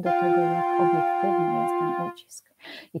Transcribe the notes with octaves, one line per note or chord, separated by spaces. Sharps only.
F4 G5